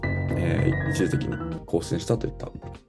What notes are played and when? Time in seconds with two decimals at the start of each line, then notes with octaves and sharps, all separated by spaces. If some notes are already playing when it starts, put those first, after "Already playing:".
0.03 F#1 B6
0.31 F#1 B6
0.58 E2 B6
0.72 A#6
0.80 G#6
0.85 D#3 A#6
0.99 G#6
1.12 D#2 F#6
1.32 F#6
1.40 E3 E6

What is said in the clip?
えー一時的に更新したといった